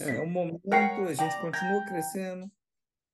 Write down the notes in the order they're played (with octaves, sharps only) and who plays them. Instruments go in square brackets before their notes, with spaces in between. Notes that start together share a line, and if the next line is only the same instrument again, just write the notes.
[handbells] B6
[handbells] A#4 G5 C7 [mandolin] C#5 F#5 A#5
[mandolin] D5 A#5 [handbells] G5
[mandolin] G5 A#5 [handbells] G#6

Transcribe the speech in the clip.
É, é um momento, a gente continua crescendo,